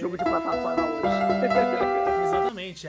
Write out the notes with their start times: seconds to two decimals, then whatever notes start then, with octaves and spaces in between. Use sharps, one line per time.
0.19 F5
0.26 E4 E5
0.52 B3 E5
0.77 E4 E5
1.03 G3 F5
1.12 E5
1.21 F5
1.29 G3 E5
1.50 E5
1.55 B3 F5
1.80 G4
2.07 G4
2.33 G4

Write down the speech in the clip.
jogo de plataforma hoje. Exatamente.